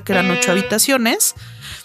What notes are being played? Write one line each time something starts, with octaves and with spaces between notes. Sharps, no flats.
B3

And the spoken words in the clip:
que eran ocho habitaciones.